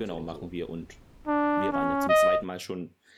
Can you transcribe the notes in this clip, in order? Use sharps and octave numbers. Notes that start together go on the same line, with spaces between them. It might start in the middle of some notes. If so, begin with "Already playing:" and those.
D4
C#4
D#5